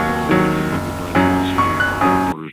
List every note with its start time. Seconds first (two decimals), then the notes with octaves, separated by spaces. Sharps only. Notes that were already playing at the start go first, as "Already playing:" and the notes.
Already playing: D#2 D#3 F#3 C#6
0.29 D#3 F#3
0.72 F#1
1.15 F#2 F#3
1.58 F#1 C#6
1.80 F#6
2.01 F#2 D#6
2.05 F#3